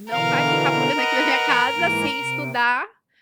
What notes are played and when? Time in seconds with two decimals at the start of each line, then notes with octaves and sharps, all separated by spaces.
0.11 B2 D3 E3 A#4 F5
0.96 B4 D#5 F#5
1.74 G#2 E3 A#3 D7
2.18 C3